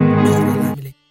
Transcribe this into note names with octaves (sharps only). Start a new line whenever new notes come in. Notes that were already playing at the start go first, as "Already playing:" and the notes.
Already playing: G#2 D#3 G#3 B3
G#4